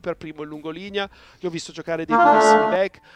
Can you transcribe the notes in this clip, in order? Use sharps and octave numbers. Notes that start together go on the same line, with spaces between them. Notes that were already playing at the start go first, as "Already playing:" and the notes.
A#3
F4
D4
A3